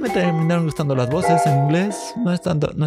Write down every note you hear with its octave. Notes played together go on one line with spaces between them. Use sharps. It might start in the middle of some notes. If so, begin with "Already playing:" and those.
F#4 G5
F#4 C#6
D#5
G4 B4 F5 G#5 A5 E6
E4 E5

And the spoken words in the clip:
me terminaron gustando las voces en inglés. No, no